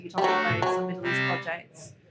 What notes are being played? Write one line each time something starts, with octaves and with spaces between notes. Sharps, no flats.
G3
F#3 A3 D4 F#4 A4
F#3
C3 G3 C4 G4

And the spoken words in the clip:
You talked about some Middle East projects